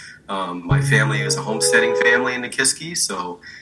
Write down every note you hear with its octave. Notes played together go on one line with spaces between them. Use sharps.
C#3
C3 G#3 A#4
G#4 B4